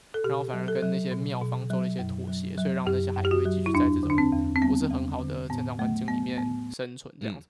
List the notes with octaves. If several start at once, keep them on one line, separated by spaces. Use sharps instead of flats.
A4
B2 G4
F#3
A4
F#3
B2
B2
F#3
F#2
F#3
F#3
F#2 G4
F#2
G4
F#4
F#3
E4
E2 D4
D3
D4
C4
E2
C4
G3 B3
E2
D3
A2 B3
F#3 A3
F#3 B3
A2 B3